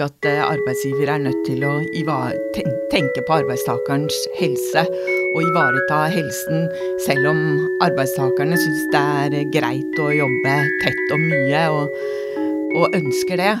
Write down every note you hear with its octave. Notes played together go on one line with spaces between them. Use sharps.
G#4 B6
G#4
G#4
E4
A4 B6
D#4
C#5
C#5
B4 B6
G#4
B4
B4
F#4
C#5
F#4 C#7
C#7
F#4 E6
F#6
C#5 G#6
C#5
C#5
F#4
F#4 A6
F#4
C#5
F#4
D#4 A6
F#4
D#4
D#4
F#4 B6
C#7
F#4 B6
B6
G#6
F#4 A6
B6
F#4 B6
C#7
C#5 B6
G#4
G#4
D#4
F#4 C#7
F#4